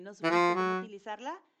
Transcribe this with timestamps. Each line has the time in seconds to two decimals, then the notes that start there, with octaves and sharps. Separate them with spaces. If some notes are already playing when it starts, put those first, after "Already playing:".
0.23 E3
0.30 F3
0.54 F#3